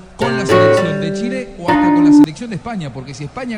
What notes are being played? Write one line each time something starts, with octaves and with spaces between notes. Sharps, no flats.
C3
A2 D3 F#4
G3
D4 D#4 F4